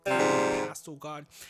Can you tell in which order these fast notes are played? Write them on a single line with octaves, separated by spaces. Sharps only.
G3 C3 F3 G#2